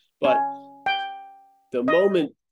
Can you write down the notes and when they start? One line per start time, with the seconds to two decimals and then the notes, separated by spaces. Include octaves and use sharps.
0.25 C#4
0.86 G5
1.88 D#5